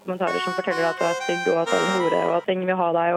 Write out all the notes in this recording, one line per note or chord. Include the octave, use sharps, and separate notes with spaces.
F#4 C#6
F#4 C6
C5
G5
A#3 C4 A#4
B5